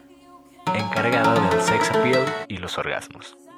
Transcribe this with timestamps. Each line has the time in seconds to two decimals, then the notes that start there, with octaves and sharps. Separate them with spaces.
0.67 F#3
0.79 G#5
0.96 C#4
1.12 C#4
1.24 F#3
1.36 F3
1.51 A3
1.68 A#4
1.81 E4
1.93 A3
2.13 E5
2.27 F#4